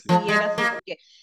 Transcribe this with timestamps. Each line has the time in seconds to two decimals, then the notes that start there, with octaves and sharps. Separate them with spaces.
0.09 F3
0.28 G#3
0.58 A#3